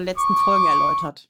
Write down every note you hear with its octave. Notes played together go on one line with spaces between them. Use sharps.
C#6 D6